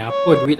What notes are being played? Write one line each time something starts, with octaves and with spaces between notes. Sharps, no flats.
C#5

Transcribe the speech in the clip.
lah apa duit